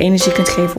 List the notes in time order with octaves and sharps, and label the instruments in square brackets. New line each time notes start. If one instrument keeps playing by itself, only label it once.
[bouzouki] E3 C4